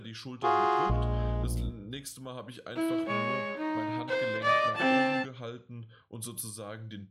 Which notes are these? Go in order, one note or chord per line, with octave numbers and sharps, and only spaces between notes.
F4 F#4 G#4
A#1 G#3
E4
G#3 C#5
D#4
C5
D5 D#5
C4 A5